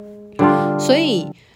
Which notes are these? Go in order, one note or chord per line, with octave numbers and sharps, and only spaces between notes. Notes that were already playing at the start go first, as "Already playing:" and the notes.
Already playing: G#3
D3 G3 D4 F4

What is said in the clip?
所以。